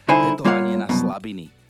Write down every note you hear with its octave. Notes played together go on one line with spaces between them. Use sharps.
C2 D3 D#4 E4 C5 G#5
G3 A#3 F4 C#5 F5 F#5
C2 F#2 B2